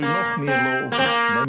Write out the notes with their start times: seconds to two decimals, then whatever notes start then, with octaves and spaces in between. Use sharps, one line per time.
0.02 A#3
0.47 C4
0.92 A#3
0.98 C4
1.06 A#3